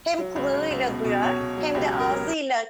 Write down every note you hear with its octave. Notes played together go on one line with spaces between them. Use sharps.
F#3
C#2
C#2
C#2
B2
B2
B2 C#5
B2
F#3
C#2 G4
C#2
A#4
F#3